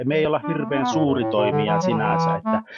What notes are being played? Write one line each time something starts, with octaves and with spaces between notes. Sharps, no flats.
F#3
D4
A3
D4
B3
A2
F#2
A2
B2
D3
E3
F#3
E3
D3
E3
A3